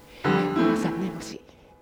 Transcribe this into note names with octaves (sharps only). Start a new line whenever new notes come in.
F2 D3 G3
E3 A3 C4 E4